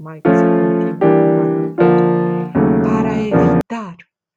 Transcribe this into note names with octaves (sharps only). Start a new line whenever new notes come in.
F3 A3 C#4 F4
E3 G3 A#3 D4 G4
D3 F3 A#3 D4 F4
D#2 C#3 F#3 A3
E2 C#3 F3 A#3 D4